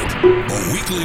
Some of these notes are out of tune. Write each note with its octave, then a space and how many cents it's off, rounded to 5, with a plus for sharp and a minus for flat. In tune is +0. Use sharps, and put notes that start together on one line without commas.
F#4 -35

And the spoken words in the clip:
a weekly